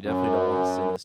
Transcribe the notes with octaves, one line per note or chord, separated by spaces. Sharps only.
F#2